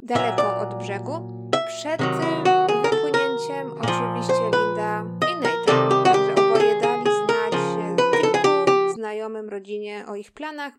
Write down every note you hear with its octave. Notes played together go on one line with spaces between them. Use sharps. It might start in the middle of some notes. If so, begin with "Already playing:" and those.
A#2 F#3 E5
D5
E5
C3 D#3 F#3
E4
F#4
G#4
A#4
A4
A#4
A#2 F3
C5
B4
D#5
A#4
C3 D#3 G3 A4
G4
F#4
G4
G4
A4
G#4
G#4
G#4
A#4
C#3 F3
B4
A#4
A4
G#4
G4
G4